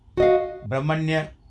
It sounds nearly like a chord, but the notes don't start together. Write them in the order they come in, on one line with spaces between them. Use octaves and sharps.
F#4 D#5 F5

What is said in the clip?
ब्रह्मण्य,